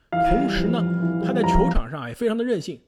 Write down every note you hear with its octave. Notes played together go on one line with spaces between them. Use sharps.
E3 F5
G3
F2
F2
E3
G3
F2 A#5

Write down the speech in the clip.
同时呢他在球场上也非常的任性。